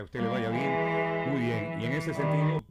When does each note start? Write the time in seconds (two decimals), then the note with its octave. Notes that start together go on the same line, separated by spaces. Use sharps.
0.17 G3 A#3
0.50 E3 G#3
1.50 E3
1.83 E3
2.17 D#3 G3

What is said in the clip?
a usted le vaya bien, muy bien. Y en ese sentido,